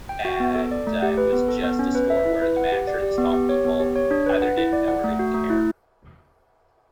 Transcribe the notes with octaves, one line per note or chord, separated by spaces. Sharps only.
G5
F#4
B3
A4
D5
A3
G4
B4
B3
A4
B3
C#4
B4
E5
E4
B4
F#5
G4
D5
G4
B3
G4
C#5
B3
G4
C#5
D4
B4
F#5
E4
D5
F#5
A3
F#4
A3
E4